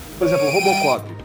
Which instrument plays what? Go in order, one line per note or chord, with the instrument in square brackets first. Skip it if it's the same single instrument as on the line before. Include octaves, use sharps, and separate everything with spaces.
[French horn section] C#5 [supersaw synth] D7 D#7
[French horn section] G3 [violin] G5